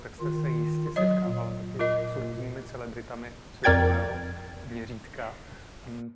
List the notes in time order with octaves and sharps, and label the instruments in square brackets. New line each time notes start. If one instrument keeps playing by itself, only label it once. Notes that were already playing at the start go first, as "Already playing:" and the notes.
[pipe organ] D#3 F4
[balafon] F#3 C#5 D#5
[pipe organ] A#2
[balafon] F4 A#4 D#5
[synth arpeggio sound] F2 A#4 D5 G5 G#6 A6